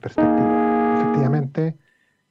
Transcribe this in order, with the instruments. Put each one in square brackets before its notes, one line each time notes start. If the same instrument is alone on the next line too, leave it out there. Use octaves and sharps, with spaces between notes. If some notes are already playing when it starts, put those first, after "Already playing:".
[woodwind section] A#3 [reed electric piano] D#4 [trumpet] G#4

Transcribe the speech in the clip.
perspectivas. Efectivamente,